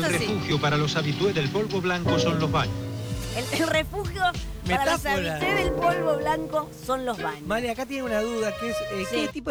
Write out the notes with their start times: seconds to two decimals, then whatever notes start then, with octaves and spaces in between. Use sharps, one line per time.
0.13 D3 F#3 B3 D4 G4
2.04 G2 B2 F#3 C#4 B4 D#5
5.41 D3 D#3 C4 F#4
5.81 D#3 A#3 C5 G5
7.18 G#4 F#5 G5
7.89 C#5
8.25 D#5
8.86 C5